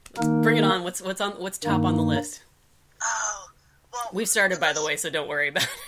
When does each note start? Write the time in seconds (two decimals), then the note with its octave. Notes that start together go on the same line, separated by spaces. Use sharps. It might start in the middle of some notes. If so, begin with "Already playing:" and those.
0.18 D#3 A#3 D#4 A#4
1.65 G2 D#3 A#3 D#4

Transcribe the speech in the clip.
Let's bring it on. What's what's on what's top on the list? Oh, well, We've started, by the way, so don't worry about